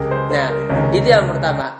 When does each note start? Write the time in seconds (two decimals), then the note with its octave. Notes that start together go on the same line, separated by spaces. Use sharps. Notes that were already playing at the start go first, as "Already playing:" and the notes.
Already playing: C#2 C#3 G4 G#4 A#4
0.11 C5
0.30 C5
0.50 A#4
0.69 C#2 C3 D#3 C#4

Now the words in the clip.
Nah, itu yang pertama.